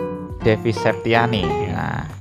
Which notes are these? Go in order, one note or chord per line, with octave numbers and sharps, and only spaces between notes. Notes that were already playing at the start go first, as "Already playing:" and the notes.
Already playing: F2 D3 F#3 B4
G#2 F3
A#4
C#2 B2 F#3 A4
G4
G#4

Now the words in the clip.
Devi Septiani. Ya. Nah,